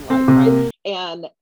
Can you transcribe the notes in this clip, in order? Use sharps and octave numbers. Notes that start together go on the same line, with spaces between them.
C4
C3
A#3